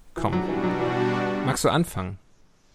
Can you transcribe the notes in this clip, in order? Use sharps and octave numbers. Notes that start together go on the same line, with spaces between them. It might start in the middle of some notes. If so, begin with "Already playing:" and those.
B2 E3 G3 D4 F#4
F#3
E3
F#3
E3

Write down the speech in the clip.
Komm. Magst du anfangen?